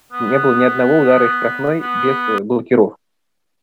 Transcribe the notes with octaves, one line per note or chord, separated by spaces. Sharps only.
B3
B3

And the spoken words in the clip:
не было ни одного удара из штрафной без э, блокировки.